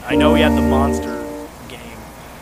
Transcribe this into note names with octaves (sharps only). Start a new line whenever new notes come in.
D#2 D4 A#4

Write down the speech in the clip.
I know he had the monster game,